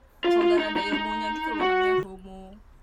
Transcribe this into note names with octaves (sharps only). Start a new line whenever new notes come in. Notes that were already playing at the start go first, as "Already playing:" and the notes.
F4
F4
D#4
D#4
D#4
F#4